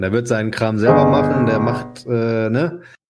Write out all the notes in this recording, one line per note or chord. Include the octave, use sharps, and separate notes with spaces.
G1 G#4 D#5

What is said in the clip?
Der wird seinen Kram selber machen, der macht, äh, ne?